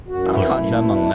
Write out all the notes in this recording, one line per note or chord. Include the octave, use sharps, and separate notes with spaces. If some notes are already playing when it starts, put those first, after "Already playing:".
F#2 F#4
E3 E4
F#2
A3
B2
D4